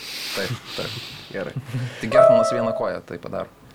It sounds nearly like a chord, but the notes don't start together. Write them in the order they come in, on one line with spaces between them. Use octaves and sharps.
C#5 D#5 E5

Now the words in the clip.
Taip, taip. Gerai. tai Gertmanas vieną koją tai padaro.